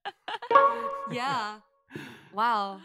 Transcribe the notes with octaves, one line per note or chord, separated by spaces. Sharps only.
A#4 C#5